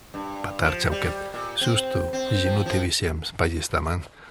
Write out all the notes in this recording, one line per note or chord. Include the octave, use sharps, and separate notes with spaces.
G2
F3
G3
A#2
C4
C4
F3
F3